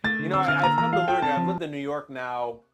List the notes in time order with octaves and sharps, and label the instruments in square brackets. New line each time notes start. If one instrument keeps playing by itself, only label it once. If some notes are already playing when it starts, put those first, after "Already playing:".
[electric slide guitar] A3 [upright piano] A6
[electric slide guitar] D3
[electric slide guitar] C4 [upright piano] E6
[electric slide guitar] D3 [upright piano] F6
[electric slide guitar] A#3 [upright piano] A#5
[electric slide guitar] E3 [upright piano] A#5
[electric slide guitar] F4 [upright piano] F5
[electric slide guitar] A4 [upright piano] G5
[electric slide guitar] C4 [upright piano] A5
[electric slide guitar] F3